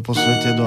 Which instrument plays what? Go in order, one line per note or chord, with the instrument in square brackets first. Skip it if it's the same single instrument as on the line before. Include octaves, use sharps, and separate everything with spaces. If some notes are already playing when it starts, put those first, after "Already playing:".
[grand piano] D#3 A#3 D#4 F#4 [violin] F#5